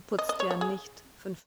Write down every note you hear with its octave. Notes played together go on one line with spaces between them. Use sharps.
D#5
D#5
C#5
C#5
G#4